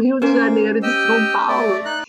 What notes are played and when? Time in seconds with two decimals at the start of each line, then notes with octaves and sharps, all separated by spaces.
0.22 A#3 C#4 A#4 C5
0.83 G4 D#5 E6
1.49 A3 D5
1.86 D#4 F#6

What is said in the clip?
Rio de Janeiro e de São Paulo